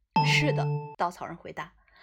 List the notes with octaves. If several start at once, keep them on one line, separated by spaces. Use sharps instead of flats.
D3 A5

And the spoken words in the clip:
：“是的。”稻草人回答。